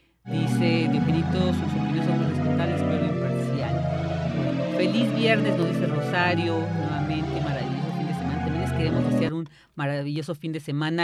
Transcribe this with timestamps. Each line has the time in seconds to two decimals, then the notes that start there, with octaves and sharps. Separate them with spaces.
0.23 B2 G3 A#3 C#4 F#5 G#5
0.57 F#5 G#5
0.89 F2 C#3 E3 G3 B3
1.55 C#3 E3 G#3 B3 D#4
1.88 E5 F#5
2.21 F#2 D3 F#3 B3 D#5 F5
2.54 D5 E5
2.87 C3 F3 A#3
3.53 F2 C#3 E3 D#5 F5
3.86 E5 F#5
4.19 C#3 F3 A#3 D#4 D5 E5
4.52 C5 D5
4.84 C3 E3 A3 D4 C#5 D#5
5.18 C#5 D#5
5.51 C3 E3 A3 D5 E5
5.84 E5 F#5
6.16 G#2 E3 G3 F#5 G#5
6.50 F#5 G#5
6.83 D#2 C#3 E3 G3 F5 G5
7.15 E5 F#5
7.49 C#3 F3 G#3 F5 G5
8.14 E2 C3 F3 A#3 F#5 G#5
8.48 E5 F#5
8.80 B2 G#3 B3 D4 C#5 D#5